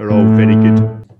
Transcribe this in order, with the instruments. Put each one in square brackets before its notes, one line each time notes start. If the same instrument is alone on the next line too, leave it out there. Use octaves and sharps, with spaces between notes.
[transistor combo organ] A2